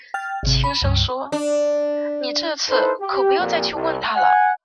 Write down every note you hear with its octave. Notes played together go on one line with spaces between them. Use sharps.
G5 F6 A6
G#1 C3
B5
C#2 G2
D4
D#4 E4 A4 B4 C5
G4
F2 A#2 A#3 G4
C2
F#5 G#5